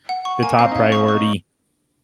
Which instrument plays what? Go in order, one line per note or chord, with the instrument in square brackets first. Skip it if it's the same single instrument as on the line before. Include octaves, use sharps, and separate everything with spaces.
[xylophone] F#5
C#6
[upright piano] A#3 [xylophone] G#5
[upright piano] C4 [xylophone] F5
[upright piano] D#4
[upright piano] C#4 [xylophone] F5
[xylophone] C#6
C#6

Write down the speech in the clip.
the top priority.